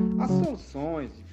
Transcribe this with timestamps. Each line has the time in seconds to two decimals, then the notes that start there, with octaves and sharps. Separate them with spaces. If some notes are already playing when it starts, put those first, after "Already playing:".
Already playing: F#3 A3
0.29 C#3 F#3